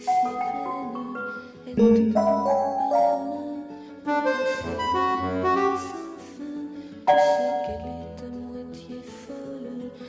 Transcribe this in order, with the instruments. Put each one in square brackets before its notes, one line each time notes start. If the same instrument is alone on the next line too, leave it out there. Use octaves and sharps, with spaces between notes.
[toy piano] F#5
A4
G5
F#4
C#6
B4
[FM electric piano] G#3 A3 A#4
D#5 E5 F#5 B5
C#5 G5 G#5
D5 F5 A#5
[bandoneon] D4
C5
C5
E2
B5
F#4
F#2
F#4
G4
[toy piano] D5 F#5 A#5